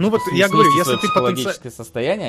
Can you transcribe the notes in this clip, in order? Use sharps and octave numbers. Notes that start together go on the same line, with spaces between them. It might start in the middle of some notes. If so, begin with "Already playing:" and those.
B5
C#6
D#6